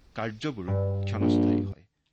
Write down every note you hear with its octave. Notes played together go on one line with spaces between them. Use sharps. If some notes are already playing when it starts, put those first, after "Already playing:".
G2
A#1